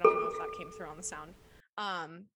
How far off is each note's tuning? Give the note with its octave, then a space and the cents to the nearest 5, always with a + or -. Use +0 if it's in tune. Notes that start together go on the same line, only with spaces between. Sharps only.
A4 -25